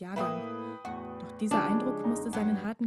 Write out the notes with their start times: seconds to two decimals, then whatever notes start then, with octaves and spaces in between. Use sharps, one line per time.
0.16 A2 A#3 E4 B4 G5 D#6
0.85 E2 A2 F#4
1.51 C#3 F3 G#3 C#4 D4 G4
2.04 E2 D#4
2.33 G2 F#3